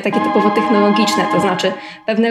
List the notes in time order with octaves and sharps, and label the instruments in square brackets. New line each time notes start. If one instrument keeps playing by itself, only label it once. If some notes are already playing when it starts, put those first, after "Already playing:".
[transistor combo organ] D#4 G#5 C6